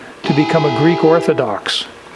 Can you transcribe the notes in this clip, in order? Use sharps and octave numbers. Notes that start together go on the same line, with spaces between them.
E4 G4 G#5